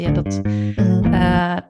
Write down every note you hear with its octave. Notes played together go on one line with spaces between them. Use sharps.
A1 D2 D3
G2
G#2
A2
D1 G1 E3 A#3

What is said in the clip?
Ja, dat, Mhm. eh,